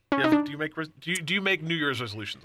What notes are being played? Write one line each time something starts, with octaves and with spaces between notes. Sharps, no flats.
C#4
D#4
D4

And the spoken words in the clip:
you have do you make do you do you make New Year's resolutions?